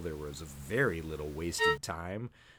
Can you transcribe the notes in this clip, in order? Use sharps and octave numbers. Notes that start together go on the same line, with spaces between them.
A4 A#5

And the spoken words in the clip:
There was very little wasted time.